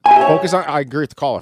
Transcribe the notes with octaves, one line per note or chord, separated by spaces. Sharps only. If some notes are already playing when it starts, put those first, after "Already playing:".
G#5
G4
E5
C#5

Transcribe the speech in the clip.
focus on. I agree with the caller.